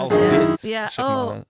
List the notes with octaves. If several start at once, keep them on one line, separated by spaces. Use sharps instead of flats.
F#2 D#3 G#3 D#4 G#4
E4